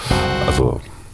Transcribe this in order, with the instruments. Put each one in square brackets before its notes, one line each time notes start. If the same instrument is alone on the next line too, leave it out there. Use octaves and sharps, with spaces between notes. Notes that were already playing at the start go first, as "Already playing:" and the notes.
[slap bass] F#1 C2 F2 [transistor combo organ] C4 F#4